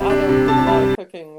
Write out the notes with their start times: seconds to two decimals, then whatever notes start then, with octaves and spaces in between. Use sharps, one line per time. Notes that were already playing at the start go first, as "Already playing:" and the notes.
Already playing: C3 G3
0.10 D4
0.29 C3
0.48 C3 A5
0.67 G3 A5